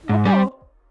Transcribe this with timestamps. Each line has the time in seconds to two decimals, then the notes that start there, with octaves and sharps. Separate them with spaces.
0.09 G#2
0.25 G3